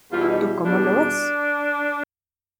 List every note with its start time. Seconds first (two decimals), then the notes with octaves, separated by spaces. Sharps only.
0.11 E2 B2 G3 F4
0.20 E4
0.29 D#4
0.39 E4
0.64 E2 B2 G3 D4